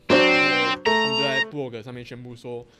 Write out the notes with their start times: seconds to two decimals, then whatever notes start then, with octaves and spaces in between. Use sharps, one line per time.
0.10 F#3 C4 D4 C5
0.86 A3 A#5